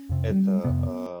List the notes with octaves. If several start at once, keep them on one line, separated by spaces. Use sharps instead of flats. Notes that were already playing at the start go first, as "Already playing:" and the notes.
Already playing: C#4
F2 C3
F2 C3 B3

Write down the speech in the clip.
это mm-hmm.